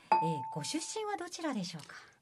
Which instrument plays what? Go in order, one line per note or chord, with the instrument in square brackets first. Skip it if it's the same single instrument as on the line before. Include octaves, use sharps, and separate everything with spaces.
[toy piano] A5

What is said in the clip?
えー、ご出身はどちらでしょうか？